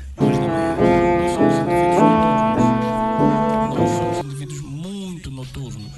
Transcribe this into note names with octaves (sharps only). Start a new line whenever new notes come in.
D2 C3 F3 G#3
E3
E2 B2 F3 G#3 C4
C3 E3 G#3 D4 A4
F3
E3 A3 B3 D4 A4
B2 A3 B3 E4
D2 D3 G#3 B3 D4
A2 E3 F3 B3 E4